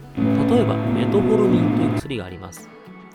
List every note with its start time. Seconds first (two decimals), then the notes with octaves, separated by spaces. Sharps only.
0.17 A2 C#4
0.50 A2
0.82 B2
1.16 B2
1.48 A2 D4
1.82 A2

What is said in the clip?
例えばメトホルミンという薬があります。